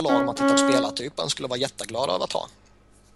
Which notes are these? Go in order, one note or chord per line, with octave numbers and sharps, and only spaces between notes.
C#4
C#4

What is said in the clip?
lag om man tittar på spelartypen skulle vara jätteglada över att ha.